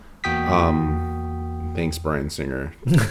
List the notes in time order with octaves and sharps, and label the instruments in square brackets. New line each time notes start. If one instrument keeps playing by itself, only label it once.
[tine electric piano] E2 A#3 F#4 G5 D#6 B6